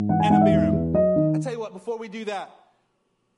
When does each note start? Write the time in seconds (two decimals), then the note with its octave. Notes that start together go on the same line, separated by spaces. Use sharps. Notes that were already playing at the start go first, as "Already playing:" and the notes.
Already playing: G#2
0.09 E3 F#5
0.20 G#5
0.30 G#2 F#5
0.41 E5
0.51 E2
0.73 E2
0.94 F#3 D#5
1.16 D#3